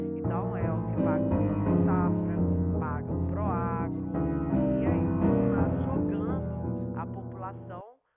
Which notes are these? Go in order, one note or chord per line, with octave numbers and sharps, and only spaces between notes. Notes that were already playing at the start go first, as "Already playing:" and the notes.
Already playing: F#2 D#3 F#3 A#3
A#1 A#2 F#3 A#3
A#1 A2 E3
G#2 E3 G3 C4
G#1 G2 D#3
G1 F2 C#3 F3 G#3
G#2 F3 G#3
F1 F2 D3 F#3 A#3
E2 B2 G#3
F1 E2 C#3 F3
C2 B2 F#3 A#3
F#2 D#3 F#3
D2 C#3 E3
C2 C3 D#3 G3
G1 F2 C3 E3
C2 B2 G3 A#3 C#4
F#1 E2 B2 G3 C4
G2 D3 F3 A3
E2 B2 G3
A#2 F#3 B3 E4